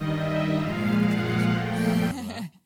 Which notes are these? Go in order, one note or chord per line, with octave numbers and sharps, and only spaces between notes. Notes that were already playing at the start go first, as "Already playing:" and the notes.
Already playing: G2 D#3 G3 D#5
E5
A#2 F3 G#3 F5
F#5
A#2 F3 A3 G5